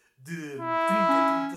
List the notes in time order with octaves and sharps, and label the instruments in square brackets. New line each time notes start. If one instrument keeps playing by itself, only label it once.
[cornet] E4
[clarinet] C#4